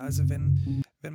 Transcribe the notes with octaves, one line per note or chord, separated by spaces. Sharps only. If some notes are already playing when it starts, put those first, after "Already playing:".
Already playing: C4
F#2 C#3
F#2 C#3
C3 C#4